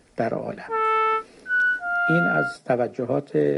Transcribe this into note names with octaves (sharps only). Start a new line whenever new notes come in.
A4
F#6
F5